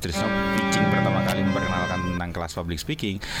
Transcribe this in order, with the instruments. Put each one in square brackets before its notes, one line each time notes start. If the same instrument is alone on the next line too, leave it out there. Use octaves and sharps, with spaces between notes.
[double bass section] A2 [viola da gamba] G3 C#4
[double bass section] B1 E3
F#2 A#2 C#3
[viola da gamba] C5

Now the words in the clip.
Trisno pitching pertama kali memperkenalkan tentang kelas public speaking,